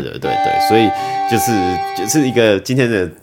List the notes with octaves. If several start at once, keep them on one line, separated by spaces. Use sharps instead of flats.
D4 G5
G4 C#6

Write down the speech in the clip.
对对对对，所以就是就是一个今天的。